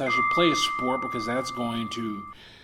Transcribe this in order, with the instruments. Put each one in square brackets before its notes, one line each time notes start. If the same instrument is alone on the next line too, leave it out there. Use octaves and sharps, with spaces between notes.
[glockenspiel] D6 D#6 C7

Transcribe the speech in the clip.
I should play a sport because that's going to